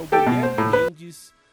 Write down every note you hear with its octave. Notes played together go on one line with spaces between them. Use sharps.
G4 A4 G5
B2
C5
A2
B4